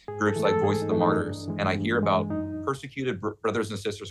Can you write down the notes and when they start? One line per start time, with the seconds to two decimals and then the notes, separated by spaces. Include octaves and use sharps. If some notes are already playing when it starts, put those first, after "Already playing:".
0.08 G#2 G#4
0.27 A4
0.36 E3 A3
0.45 A4
0.64 G#2 G#4
0.82 D#4
0.92 E3 A3
1.01 D#4
1.19 G2 D4
1.47 E3 G#3
1.75 G2
2.03 E3 G#3
2.30 F#2 D#4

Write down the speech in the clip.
groups like voice of the martyrs and i hear about persecuted br- brothers and sisters